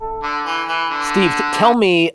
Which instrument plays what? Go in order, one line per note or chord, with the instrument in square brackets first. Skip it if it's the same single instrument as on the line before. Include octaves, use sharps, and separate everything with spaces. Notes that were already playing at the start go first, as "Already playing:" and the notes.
Already playing: [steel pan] A4
[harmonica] D3
E3
E3
D3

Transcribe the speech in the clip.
Steve, t- tell me.